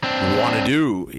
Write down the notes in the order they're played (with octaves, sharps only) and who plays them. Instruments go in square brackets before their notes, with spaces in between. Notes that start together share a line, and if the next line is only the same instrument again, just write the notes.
[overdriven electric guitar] C4 D4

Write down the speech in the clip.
want to do?